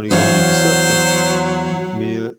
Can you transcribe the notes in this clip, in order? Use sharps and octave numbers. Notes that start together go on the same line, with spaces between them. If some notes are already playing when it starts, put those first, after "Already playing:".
E2 F#3 C5 C#5 F5